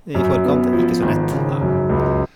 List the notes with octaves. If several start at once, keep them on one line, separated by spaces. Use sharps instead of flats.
F#2
B3
F3
G#1
C#3
F#2
C#2